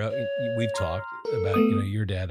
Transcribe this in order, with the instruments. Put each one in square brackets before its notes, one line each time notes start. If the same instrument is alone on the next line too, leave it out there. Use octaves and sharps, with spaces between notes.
[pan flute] C#5
[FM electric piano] A#5 C6 F6
[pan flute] A4 [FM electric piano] A#4
[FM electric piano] A3 B3 D#6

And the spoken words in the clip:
uh, We've talked about you know your dad.